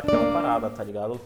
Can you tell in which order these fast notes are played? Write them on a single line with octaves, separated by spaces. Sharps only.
D4 D5 A#3